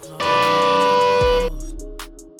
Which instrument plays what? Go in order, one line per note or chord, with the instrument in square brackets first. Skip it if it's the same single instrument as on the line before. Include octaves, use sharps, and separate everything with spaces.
[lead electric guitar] B4 D5